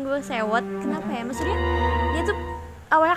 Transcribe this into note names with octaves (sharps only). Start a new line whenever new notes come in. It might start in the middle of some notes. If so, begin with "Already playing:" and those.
G3
D#2 A#3 B3 F4 A#5 B5